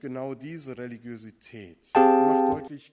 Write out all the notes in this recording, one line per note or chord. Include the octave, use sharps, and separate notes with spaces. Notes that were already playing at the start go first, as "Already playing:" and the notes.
C4 G4 G#4 F5 G5 A5